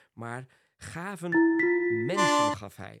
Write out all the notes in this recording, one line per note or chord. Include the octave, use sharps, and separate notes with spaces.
E4 A6
F4 B6
D4 C6